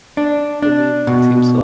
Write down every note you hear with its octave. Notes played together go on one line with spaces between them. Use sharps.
D4
D4
B2